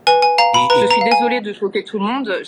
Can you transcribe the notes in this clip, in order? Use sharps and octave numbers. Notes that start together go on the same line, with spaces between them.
B4 G#5
G#5
F5 A#5
B5
B4 A#5
A#5
F5
G#5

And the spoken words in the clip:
je suis désolée de choquer tout le monde.